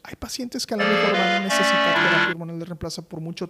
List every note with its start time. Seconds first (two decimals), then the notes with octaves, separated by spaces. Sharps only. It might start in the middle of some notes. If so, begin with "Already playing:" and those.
0.79 F3 A#3 G#4 A4 D5 A6
1.13 F4 B4 D#5 F5
1.49 A3 C#4 D5 E5
1.94 D#3 G3 D4 E4 F4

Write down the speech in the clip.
Hay pacientes que a lo mejor van a necesitar terapia hormonal de reemplazo por mucho